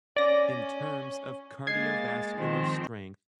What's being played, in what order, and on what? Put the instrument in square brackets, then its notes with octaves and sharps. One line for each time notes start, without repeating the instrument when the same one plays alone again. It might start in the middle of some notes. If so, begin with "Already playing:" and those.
[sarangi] C#4 [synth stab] D5 A#6
[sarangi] G#3 [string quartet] A#3 A6 [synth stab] G#6 C7
[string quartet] D#3 F3 C4